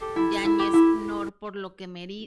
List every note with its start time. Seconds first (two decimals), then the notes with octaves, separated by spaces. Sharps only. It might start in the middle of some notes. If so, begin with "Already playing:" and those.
Already playing: G4 A4
0.16 E4
0.45 E4
0.59 G4
0.73 E4